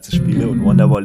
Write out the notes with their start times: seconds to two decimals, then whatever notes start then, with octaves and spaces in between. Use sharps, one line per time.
0.12 C#2 B2 F3
0.36 C#4
0.45 B3
0.53 A#3
0.61 G#3
0.69 C#3 F#3